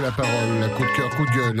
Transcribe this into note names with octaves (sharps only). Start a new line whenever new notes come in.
G#3 C#4 D4 B4 G#5 A5
C#6 A6 C7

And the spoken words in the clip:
la parole, coup de cœur, coup de gueule.